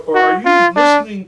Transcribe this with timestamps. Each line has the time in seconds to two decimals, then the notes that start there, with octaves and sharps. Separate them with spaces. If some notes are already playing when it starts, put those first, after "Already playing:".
0.14 F#4
0.45 F4
0.76 D4